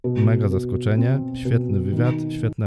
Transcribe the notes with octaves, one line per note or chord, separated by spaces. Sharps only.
B2
B2
C4
B2
D#3